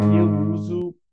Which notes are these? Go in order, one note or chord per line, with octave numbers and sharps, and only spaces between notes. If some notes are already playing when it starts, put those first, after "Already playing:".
Already playing: G#2